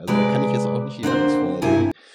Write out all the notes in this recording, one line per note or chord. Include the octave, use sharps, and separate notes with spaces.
C3 G#3 B4 D5
D3 A#3 C4 C5
G2 C3 E4 A#4 G#5